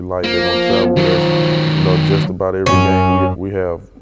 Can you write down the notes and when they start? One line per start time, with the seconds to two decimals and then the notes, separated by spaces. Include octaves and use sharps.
0.24 F3 A#3
0.96 D#3 F#3
2.66 F#2 C#4